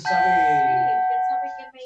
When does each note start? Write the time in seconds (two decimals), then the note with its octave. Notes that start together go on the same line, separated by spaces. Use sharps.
0.05 F#5 A5 G6 B6